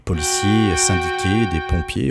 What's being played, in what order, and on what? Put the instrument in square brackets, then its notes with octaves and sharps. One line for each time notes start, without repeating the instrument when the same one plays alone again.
[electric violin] F#4 G5